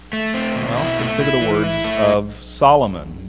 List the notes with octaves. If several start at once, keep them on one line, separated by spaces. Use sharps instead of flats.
A3
C4
B2
E4
A3
E4
E3
E4
A3